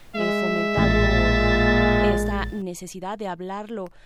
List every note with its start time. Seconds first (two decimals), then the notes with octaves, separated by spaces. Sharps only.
0.15 G#3 E5
0.77 A1 A#2 A6